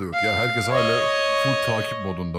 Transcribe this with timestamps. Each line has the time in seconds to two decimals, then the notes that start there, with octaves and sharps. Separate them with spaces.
0.13 F5
0.71 C#5 D#5